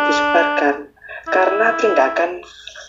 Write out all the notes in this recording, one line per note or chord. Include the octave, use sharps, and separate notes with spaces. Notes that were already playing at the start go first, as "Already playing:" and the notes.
Already playing: D4
E4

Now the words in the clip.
disebarkan? Karena tindakan